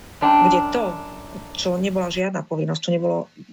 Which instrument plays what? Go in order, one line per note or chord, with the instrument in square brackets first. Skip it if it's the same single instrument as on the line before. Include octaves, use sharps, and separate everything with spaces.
[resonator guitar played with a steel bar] F#2 D4 G5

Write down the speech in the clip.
kde to, čo nebola žiadna povinnosť, čo nebolo